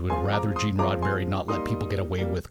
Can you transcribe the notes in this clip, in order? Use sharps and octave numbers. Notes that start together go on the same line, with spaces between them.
F3 G#3 C4 F4 G#5 C6
A#5 D6
C6 D#6
F3 G#3 C4 F4 A#5 D6
G#5 C6
G3 A#3 D#4 C6 D#6
G3 A#3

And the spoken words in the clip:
would rather Gene Roddenberry not let people get away with